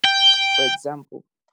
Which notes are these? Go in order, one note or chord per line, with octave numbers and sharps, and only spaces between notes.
G5